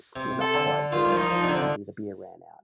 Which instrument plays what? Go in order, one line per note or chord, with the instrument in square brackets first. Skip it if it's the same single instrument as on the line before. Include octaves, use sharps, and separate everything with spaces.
[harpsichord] C3
[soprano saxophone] A4
[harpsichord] D3
[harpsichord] D#3 [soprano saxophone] F4
[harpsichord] G3
F3
[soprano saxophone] D#4
[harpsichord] F3
[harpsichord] C3 [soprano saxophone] D4
[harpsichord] D3